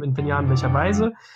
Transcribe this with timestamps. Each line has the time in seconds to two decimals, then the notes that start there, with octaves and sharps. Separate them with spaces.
0.17 F#2 C6
0.32 C3 D4 C#5
0.45 G#1 E4 D6
0.60 F2 D3 D4 G5 C#7
0.73 D5 F5 F#6
0.91 F#3 A4 F5 D#6 D7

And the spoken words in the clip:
Wenn, wenn ja, in welcher Weise?